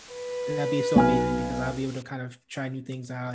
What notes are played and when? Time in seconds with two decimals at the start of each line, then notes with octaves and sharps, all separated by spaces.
0.13 B4
0.96 B1 G#5 F6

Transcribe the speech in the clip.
that'd be so amazing because I'll be able to kind of try new things out